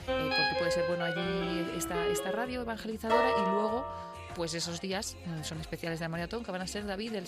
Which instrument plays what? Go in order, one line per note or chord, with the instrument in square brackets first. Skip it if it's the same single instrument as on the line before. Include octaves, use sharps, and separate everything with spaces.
[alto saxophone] C4
G#5
C5
C5
F#5
G3
E4
G#4
C#5
[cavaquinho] A#4 D5 E5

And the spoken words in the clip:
eh, por qué puede ser bueno allí esta, esta radio evangelizadora y luego pues esos días mm, son especiales de la maratón que van a ser David del